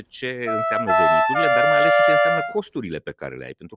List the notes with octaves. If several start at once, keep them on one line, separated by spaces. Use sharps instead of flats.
E5
E5 A5
D5 F5